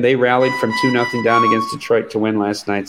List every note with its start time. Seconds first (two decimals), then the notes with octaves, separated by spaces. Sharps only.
0.41 B5
0.70 B5
0.99 B5
1.28 C#6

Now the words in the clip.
They rallied from 2 nothing down against Detroit to win last night.